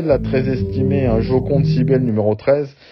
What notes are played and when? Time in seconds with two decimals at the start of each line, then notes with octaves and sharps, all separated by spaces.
0.10 A1 A3
0.43 G3
0.59 G2
0.74 G3
1.06 A1 G3
1.54 D#3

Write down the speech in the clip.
La très estimée, un Joconde Cibel numéro 13,